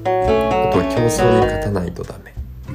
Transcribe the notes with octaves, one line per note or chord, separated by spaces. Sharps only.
F#3
A3 C#4
F#3
A3 C#4
D#3
F#3 B3 F#4
D#3